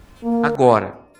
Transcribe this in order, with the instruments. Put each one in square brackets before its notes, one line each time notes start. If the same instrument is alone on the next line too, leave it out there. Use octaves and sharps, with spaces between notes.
[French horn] A#3